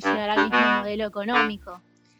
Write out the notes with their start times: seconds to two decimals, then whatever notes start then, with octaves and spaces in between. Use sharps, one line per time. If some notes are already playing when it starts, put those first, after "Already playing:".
0.04 G2
0.36 G2
0.52 B2
1.34 D3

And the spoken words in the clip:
llegar al mismo modelo económico.